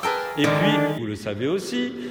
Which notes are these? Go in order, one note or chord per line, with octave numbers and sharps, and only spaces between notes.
G#4 A#4 B4 G5 A5 E6
G#1 C#2 D3 D#3 G#3 D4
D4 D5 G#5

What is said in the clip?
Et puis, vous le savez aussi,